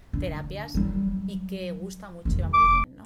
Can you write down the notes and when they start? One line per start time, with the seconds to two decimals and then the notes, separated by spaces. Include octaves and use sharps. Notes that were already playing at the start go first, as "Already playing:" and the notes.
0.13 D3
0.75 F#3 G3
2.25 F1 D#3
2.54 D6